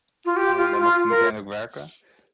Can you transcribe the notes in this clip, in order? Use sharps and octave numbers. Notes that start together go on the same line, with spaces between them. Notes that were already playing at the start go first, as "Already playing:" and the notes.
F4
G4
F4
F4
A#4